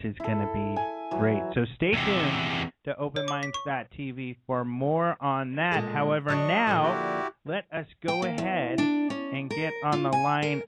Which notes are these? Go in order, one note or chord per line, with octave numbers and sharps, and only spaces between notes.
E4 A4
G#5
E3 F#3
E2 C3
C#5
D6
B6
C#6
A#2 G#3 A3
F#3 D4 F#4 D#5 C#6
A#2 D3 F3
E4 F#4 G4
G5
A#3
E2
D4
C#4
A#4
F4
G#5
A#4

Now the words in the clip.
is going to be great. So stay tuned to openminds.tv for more on that. However, now let us go ahead and get on the line